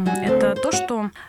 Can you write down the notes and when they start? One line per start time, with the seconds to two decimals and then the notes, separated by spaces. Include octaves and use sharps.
0.06 G3 F#4 G#5
0.27 D2 C4 A4
0.56 C5
0.73 F#4 C#5 F#5